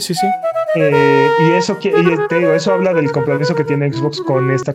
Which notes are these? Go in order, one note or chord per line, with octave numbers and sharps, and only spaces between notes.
F#5
E5
E5
D#5
C#5
A#4
G#4
F#4
A#4
G#4
B4
C#5
A#4
B4
A#4
A#4
B4
B4
A#4
A#4
E4
F#4
E4
F#4